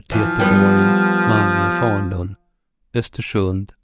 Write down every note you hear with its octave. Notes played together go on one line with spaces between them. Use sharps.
E3 F3
G3 B3 B4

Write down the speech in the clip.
till Göteborg, Malmö, Falun, Östersund